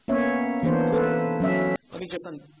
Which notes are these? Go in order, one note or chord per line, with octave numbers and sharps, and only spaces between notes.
A#3 B3 C#4 C#5 E5
E3 A#3 B3 D4 C5
A4 B4
F#3 C#4 E5